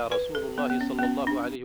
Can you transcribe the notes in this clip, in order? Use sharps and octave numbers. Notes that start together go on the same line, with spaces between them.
B4
A4
B3
B3
C#4
B3
C#4
D4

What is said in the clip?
رسول الله صلى الله عليه